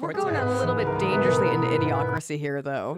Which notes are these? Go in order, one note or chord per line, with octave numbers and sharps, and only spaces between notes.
G#3 G#4
G#2
B4
B3
E3 B4
C#2
A#4
G#3
A#4
B3 B4
B2 B4
A#4
E4
B3 A#4
G#2
B4
E4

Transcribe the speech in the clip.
We're going a little bit dangerously into idiocracy here, though.